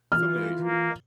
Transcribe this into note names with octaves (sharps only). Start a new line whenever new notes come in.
E3 F4 F6
A#3